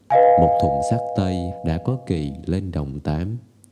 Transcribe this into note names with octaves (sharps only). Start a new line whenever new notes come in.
B4 D#5 F5 G#5